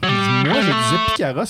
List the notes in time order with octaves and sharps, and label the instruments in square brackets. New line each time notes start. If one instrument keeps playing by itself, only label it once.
[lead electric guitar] F#3
G3
A3
G3
A3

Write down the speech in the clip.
Il dit, Moi, je disais Picaros.